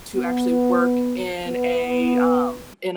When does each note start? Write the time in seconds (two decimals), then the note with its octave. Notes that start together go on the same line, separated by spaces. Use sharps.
0.16 B3
1.47 B3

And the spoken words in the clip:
to actually work in a um, in